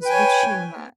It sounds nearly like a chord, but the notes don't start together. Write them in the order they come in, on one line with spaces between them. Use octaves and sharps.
B4 G5 G#5 C#5